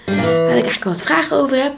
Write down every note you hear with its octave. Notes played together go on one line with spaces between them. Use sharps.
G3
D4
A#2
E3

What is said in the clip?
waar ik eigenlijk wat vragen over heb.